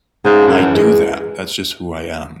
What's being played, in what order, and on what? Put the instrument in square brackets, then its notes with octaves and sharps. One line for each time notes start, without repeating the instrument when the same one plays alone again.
[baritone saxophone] G#2 [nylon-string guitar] C#3
[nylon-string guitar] D4
[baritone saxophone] F#2
[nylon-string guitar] E3
G#3